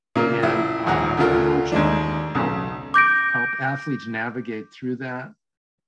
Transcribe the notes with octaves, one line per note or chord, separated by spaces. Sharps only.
A#2 C#3 A#3 F4
A#1 E4
A#1 D#2 F#5 A#5
D2 C#3 A3 F4 A#4
D#2 G#3 D4
B1 C#3
D6 G6 A#6 D7